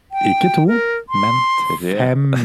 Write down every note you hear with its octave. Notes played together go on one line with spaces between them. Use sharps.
G5
A#4
C6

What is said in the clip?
ikke to, men Tre. fem.